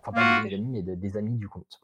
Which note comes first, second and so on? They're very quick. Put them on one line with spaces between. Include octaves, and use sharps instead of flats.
A#3 F4 F#4